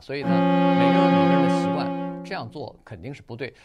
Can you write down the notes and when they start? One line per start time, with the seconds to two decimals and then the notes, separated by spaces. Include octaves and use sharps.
0.24 F3 C#4